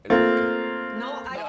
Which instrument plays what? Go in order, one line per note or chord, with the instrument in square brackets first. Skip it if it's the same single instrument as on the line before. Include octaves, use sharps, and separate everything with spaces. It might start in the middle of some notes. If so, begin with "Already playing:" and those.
[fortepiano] A3 A#3 C4 F4